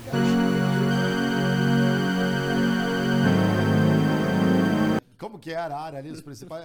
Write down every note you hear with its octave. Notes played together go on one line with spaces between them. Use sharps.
C#3 F#3 A#3 F#6
G6
G#2 D#3 F#3 A3 C4 G6